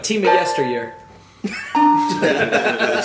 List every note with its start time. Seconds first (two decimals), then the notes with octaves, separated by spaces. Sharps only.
0.25 A#4 C5 D5 A5
1.75 D4 A#5